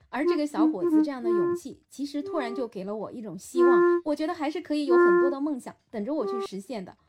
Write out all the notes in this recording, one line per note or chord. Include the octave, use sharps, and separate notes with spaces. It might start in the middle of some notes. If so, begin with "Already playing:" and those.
F4
D#4
F4
D#4
F4
G4
F4
F4
G4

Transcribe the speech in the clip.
而这个小伙子这样的勇气，其实突然就给了我一种希望。我觉得还是可以有很多的梦想等着我去实现的。